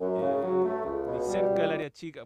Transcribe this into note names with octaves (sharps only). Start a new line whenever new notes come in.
F#2
C#3
F#3
A3
C#2
B2
G3
C#2